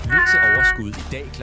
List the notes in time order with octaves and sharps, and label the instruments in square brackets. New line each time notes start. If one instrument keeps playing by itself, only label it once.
[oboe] F#4
F4
F#4
F#4